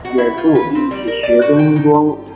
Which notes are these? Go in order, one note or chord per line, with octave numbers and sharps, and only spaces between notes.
F#4
E4
F4
B4
C4
G3
A#4
D5
F#4
G5
D#4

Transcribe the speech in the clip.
也祝一起学灯光